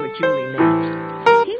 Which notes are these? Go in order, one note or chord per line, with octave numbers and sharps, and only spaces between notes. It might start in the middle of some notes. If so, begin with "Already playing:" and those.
Already playing: A4
C5
A2 E3
A#4